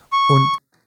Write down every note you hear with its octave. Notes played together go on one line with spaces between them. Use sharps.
C#6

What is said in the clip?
Und